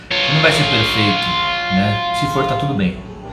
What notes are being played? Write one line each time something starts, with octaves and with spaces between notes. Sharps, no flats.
F4 C#5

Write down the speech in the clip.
Você não vai ser perfeito, né? Se for, tá tudo bem.